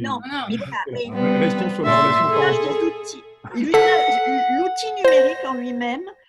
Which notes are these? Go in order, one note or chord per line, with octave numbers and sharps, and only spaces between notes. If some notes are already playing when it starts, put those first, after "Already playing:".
G3 B3 C4
A#2 E5 C6 A6
G#4 A4
A4 F#5 B6
C5 A#6